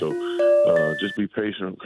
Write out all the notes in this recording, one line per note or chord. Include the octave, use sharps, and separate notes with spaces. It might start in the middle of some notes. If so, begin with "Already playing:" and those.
F4
D5
A6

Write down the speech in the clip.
So uh, just be patient.